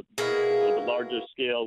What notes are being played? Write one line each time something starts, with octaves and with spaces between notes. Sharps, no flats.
B2 A#3 E4 G#4